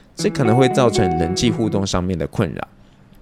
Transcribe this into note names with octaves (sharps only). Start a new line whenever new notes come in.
E3
F#4
G#3
F#4
E3
E3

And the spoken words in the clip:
这可能会造成人际互动上面的困扰。